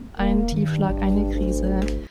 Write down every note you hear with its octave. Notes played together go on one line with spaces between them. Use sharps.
D#1 A#3
G2 D#3
G#1
D2